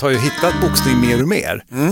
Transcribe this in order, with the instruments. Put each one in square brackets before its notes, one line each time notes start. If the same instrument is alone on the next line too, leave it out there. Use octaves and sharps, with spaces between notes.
[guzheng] F4
E4
D#4
[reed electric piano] D2 D3 G3 [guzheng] D4
[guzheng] D#4
E4